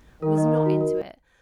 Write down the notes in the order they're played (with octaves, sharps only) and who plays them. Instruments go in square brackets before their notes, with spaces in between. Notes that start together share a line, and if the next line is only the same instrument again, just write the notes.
[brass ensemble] D#3 [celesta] A#4
[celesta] D#5
D#4
F#4
A#4